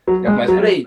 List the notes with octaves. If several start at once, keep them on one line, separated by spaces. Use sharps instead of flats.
F#3
G#3
F#3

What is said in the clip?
Já começa por aí.